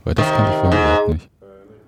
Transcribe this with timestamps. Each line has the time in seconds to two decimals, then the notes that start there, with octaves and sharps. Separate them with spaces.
0.18 C3 D#3
0.72 G#2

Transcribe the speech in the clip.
Weil das kannte ich vorher überhaupt nicht.